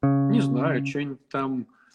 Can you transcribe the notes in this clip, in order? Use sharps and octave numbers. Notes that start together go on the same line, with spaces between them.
C#3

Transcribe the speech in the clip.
Не знаю, что-нибудь там,